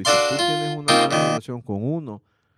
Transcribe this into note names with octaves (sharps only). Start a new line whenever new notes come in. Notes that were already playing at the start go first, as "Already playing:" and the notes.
D4 F#4 A4 D5 F5 C6
F4
A#3 C4 C#4 D#4 F4 A#4
A#2 D#3